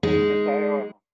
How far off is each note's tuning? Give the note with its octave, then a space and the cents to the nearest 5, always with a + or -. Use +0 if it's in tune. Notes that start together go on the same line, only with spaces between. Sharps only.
G#3 +0 D#4 +0